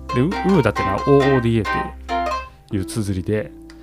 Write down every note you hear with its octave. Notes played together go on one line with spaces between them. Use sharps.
C5
C4 D#4 G4 A#4
C5
A#4
C4 D#4 G4 C5
C5
C4 D#4 G4
C4 D#4 G4
C4 F4 A#4
D#5
C5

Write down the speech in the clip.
で、ウーダってのは OODA って いう綴りで、